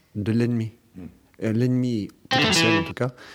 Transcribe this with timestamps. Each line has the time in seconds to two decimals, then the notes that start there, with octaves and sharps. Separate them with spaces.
2.33 C4
2.38 D3
2.44 A3
2.50 F#3
2.56 E3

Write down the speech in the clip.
de l'ennemi. Hmm. Euh, l'ennemi potentiel en tout cas,